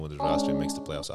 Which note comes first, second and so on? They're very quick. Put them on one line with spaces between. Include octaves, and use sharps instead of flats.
C#4 D4 G#3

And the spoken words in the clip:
with his roster and makes the playoffs.